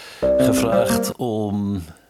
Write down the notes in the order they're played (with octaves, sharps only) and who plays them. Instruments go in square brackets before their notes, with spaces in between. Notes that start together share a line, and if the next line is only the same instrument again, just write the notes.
[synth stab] C2 [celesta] D5
[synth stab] C3
C2
[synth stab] G3 [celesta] C5
[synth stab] A#3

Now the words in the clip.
gevraagd om